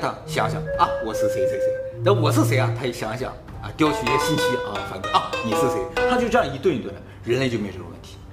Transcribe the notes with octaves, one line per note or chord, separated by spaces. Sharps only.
D#3
C#5
C5
A#2
A3
D3
B4
B4
G3
D#5
C5
E3
B3